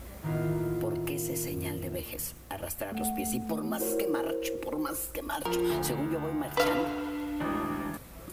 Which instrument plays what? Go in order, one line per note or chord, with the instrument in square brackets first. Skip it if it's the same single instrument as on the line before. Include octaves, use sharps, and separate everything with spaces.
[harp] A2 D#3 A#3 B3 E4 F4
[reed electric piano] A3 F#5
E4 F#4 A#4 C5 C#5
[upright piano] F3 [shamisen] A#4
[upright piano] D2
[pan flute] D4 [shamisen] B4 F5
[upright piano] E1 A1